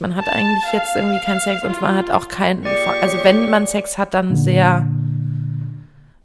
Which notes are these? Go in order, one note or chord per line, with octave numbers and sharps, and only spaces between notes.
A5
F5
F4
A#2 G4 G#4 D5 C#6
C#5
A#2 D3